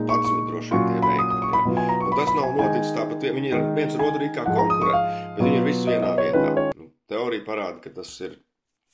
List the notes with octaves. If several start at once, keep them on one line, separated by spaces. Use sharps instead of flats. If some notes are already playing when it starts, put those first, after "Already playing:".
Already playing: A#2 G#3 D#4
C#6
C#6
A#2 F#3 C#4 F4 C#6
B5
D#6
D#6
C#6
B5
B2 F#3 B3 F4
G#5
A#5
C#6
B5
B5
G#5
D#3 G#3 D#4 G#5
D#3 G#3 D#4
G#5
G#2 F3 G#3 F#5
A#5
D#6
C#6
F5
B2 F#3 B3 F4
D#5
D#5
C#5
D#3 G#3 C#4 F4 B4
C#5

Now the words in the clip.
Pats ir droši vien tie veikali. Ja? Un tas nav noticis tāpat, viņi ir viens ar otru kā konkurē, bet viņi ir visi vienā vietā. Nu, teorija parāda, ka tas ir